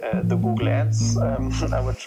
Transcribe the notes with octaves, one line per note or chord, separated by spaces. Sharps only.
F#3
A2 F3
A3
A2 C#4
A1 A#3
A1 C4